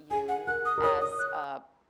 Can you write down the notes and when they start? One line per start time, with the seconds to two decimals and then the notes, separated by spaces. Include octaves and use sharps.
0.11 G#4 G#5
0.28 F#5
0.47 A#4 F#6
0.65 D#6
0.78 A#4
0.83 C#5 D#6
1.01 D#6
1.19 F#6